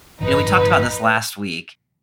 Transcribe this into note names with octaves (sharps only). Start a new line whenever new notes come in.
D1 G1 F2 D#4 B4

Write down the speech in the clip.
you know, we talked about this last week.